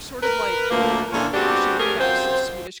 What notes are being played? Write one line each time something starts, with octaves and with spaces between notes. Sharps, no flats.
A#4 B4
D2 F3 A3 A#3
A#2 D3 E3 C#4 D4 F4
G#3 B3 C4 D4 F#4 G4
A3 C#4 G4 G#4 A#4
F#2 C4 F4 C5